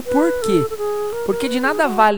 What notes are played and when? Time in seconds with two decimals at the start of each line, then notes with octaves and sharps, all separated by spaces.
0.06 B4
0.42 A4
0.70 A4
0.77 G#4
1.12 A#4
1.30 A#4
1.47 B4
1.65 G#4
1.83 F#4